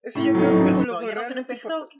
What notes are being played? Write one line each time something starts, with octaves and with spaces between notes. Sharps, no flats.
A2
F#3 A3 C4 D#4
A1